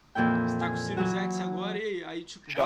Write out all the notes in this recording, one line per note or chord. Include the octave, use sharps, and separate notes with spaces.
F2 A#2 E3 E4 G5
G#5
E3 F#3 F#4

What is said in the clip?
Você tá com o Sirius X agora e aí, tipo, Já.